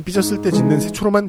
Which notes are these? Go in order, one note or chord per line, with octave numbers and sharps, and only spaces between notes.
G#2
E3 G#3 D#4 G#4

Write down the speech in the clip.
삐졌을 때 짓는 새초롬한